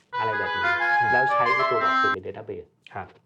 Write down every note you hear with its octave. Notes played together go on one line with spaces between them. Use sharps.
B4
G#4
B4
F4
G#5
G#5
D5
C6
E5
C4